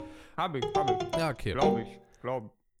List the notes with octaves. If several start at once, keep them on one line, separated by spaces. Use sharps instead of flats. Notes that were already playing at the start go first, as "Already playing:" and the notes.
Already playing: C#4 D#4
G#4
G4
F#4
F4
D4 E4
B2 G3 A#3 F4 G4